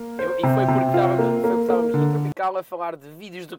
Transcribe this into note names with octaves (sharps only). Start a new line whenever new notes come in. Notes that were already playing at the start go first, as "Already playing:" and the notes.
Already playing: A#3
C5
C3
C3
F4
A#3
A#3
A#3
D3